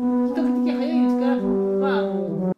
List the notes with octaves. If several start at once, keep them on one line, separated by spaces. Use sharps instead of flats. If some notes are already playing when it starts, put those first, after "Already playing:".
Already playing: B3
C#4
B3
B3
G3
E3
F#3